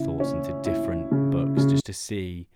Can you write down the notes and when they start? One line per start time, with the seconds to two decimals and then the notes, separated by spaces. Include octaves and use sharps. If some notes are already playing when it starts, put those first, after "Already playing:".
Already playing: C#3 E4
0.20 C#4
0.66 E4
1.12 C#3
1.57 C#3